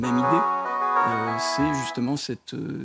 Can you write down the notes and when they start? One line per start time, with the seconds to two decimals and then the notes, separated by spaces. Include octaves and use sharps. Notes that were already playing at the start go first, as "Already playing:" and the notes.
0.02 F#3 C#4 F#4 G#4 B4
0.23 G#4 B4
0.64 B3 F#4 B4 D#5
0.80 G#4 B4
0.95 A#4 C#5
1.11 D#5 F#5
1.26 B3 E4 E5 G#5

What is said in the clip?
même idée, c'est justement cette,